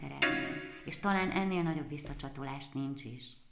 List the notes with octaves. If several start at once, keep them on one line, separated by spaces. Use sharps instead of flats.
C#4 D#4 F4 F#4 F5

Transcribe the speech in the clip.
eredményt. És talán ennél nagyobb visszacsatolás nincs is.